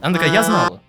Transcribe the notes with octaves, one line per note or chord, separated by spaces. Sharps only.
E3
F3